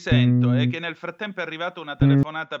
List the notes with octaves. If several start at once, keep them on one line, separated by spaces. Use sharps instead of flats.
B2
C#3